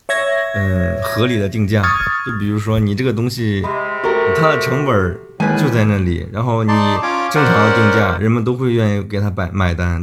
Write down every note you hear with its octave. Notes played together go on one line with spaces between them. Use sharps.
C#5 E5 G#6 A#6
C#6 D#6 F6 G#6 A6
C3 G#3 B5
A3 F#4 G4 A4 A#4
A2 D#3 E3 G#3 A#3 B4 G#5
D#4 D5 A5 C6
C#4 F4 C#5 D6
C#4 A#4 C5 D5 F#5